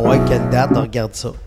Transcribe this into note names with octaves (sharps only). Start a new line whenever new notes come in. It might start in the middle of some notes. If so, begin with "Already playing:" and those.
B1 B2 E4 G#4
C#3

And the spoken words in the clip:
On va quelle date, on regarde ça.